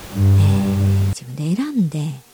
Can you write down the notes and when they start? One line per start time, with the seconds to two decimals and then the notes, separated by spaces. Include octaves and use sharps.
0.14 G2